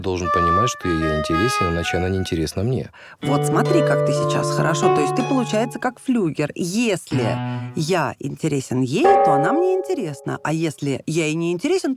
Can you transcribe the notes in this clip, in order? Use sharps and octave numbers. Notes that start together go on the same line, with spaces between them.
D5
G#4
D#5
G#4
F#5
D3 B3
B4 D5 B5
F4
F#4
G#5
B2
G#4 C#5 D5 G5